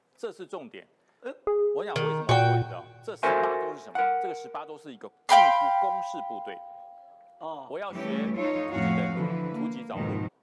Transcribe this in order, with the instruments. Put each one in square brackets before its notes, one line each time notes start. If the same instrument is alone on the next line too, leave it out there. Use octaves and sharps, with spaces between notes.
[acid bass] G#4
[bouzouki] D#3
[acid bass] A#2 [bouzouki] F#4 G5
[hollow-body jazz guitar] F#4 A4 A#4 C5 E5 G#5
A#4 F#5
[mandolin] F5 G5 B5 C6
[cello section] E3 G3 A3 C#4 G4
D#4 F4 A4 C#5
F2 A2 C#4 F#4 C#5 F5
D3 E3 F3 B4
A#3
F2 G#2 B2 D#3 F3